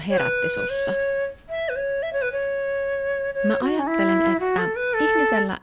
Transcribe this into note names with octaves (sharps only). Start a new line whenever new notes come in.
C#5
B4
C#5
E5
B4
C#5
E5
C#5
B4
C#5
C#5
F#4
C#4
E4
F#4
A4
B4
A4